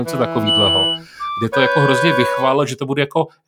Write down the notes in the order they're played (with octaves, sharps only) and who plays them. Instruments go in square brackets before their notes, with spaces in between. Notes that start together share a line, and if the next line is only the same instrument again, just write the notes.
[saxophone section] E3
[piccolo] F#7
D6
[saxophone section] B4 C#5 [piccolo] G6